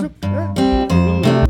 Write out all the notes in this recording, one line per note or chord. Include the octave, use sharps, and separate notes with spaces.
G2
G3 C4
F2 C5
C3 A3 D4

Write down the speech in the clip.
Mas eu- é, não há problema nenhum.